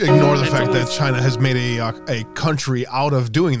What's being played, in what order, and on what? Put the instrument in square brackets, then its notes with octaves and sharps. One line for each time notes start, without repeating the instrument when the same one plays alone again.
[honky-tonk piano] F#3 D#4